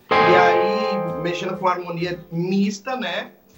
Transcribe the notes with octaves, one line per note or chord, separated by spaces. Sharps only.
A4 C5 D#5 G5 G#5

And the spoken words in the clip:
e aí mexendo com harmonia mista, né?